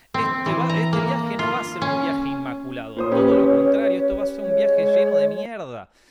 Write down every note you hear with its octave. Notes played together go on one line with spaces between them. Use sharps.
C4
E3
A#5
A#3
F4
C#4
A#2 C5 C#5 D#6
C#4 G4 B4
G#3 C#5